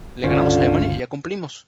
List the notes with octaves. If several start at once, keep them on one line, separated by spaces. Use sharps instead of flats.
G1 C#2 G2 D3 C#4 F4 C5 F5